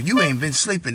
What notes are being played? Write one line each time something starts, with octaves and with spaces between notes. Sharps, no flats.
D5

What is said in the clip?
You ain't been sleeping.